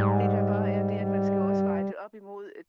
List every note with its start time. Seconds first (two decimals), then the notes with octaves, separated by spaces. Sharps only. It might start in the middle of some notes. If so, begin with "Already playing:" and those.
Already playing: G#2 G3
1.03 G3
1.57 G2